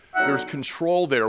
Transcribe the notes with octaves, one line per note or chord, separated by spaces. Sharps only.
D3 F#3 B3 D#4 E5 F#5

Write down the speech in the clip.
there's control there.